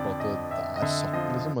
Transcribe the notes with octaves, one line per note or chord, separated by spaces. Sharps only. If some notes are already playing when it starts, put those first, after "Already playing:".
Already playing: F2 D3 D5
F2 D#5
F2 E5
D#5
D3 E5
F3 D#5